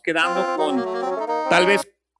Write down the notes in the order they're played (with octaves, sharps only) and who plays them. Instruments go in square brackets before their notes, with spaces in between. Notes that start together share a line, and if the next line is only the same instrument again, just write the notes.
[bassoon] C4 [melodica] F4
[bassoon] C4
C4
[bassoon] F#3 [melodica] D#4
[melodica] C4
A#3
A3
A#3
C4
[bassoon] F#3 [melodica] C#4
[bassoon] A3 [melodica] D#4
[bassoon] A#3 [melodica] D#4
[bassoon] C4
C#4